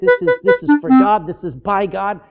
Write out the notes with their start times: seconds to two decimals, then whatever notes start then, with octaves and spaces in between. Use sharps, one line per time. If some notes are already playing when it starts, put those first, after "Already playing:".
0.07 B4
0.27 B4
0.48 B4
0.68 D4
0.89 C4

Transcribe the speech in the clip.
This is this is for God. This is by God.